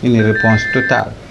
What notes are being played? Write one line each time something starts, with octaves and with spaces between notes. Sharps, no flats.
G6
A6
C7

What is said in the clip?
une réponse totale